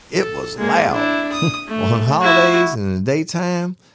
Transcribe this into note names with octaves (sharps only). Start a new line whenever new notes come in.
A4
G#3 A#3
D4 E4
D#6
A3
E4 F#4